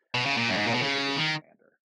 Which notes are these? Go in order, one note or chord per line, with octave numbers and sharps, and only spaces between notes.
B2
C#3
A#2
F#2
G#2
A#2
B2
C#3
D#3